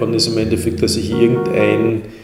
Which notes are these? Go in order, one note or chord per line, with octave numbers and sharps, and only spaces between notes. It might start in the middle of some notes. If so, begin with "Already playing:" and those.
Already playing: D3 F#4 A#4
F3
F2
G#3
D#3 F#4 A#4
F#4 A#4
F#3
F#4 A#4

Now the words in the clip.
worden ist im Endeffekt, dass ich irgendein